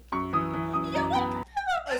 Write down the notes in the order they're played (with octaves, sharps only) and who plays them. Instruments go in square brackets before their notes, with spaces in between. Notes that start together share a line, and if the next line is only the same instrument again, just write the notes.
[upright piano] F#2 C#6
E3 D#6
E3
F#2 D#6
F#2 A#5
B3 B5